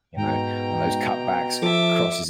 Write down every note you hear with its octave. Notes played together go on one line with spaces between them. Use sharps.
G#2 B2 G5 A#5
F3 A4 E5 D6